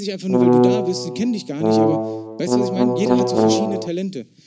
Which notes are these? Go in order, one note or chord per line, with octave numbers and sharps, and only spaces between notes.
B2
A2
B2
B2
B2
A2